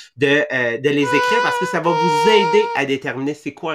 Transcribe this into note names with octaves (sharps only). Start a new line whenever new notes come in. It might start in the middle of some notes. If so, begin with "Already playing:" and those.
B4
A#4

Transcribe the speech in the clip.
de, euh, de les écrire parce que ça va vous aider à déterminer c'est quoi